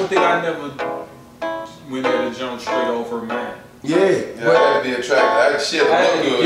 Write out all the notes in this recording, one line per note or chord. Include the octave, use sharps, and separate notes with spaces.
A3 D4 F#4 A#4
C#3 E3 G#3
G#3 C#4 E4
E3 G#3 C4 D#4
A3 C4 E4
G#3 C#4 F#4 B4
G3 B3 E4
F#3 A3 C4
A3 C#4 F4
G3 B3 E4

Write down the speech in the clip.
don't think I never went at a jump straight off her mind. Yeah. Yeah, But I had to be attractive. I, she had to I look had- good.